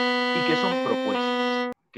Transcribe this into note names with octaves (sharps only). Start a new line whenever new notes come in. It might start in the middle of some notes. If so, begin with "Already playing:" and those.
Already playing: B3
C4
B3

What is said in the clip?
y qué son propuestas, ¿ok?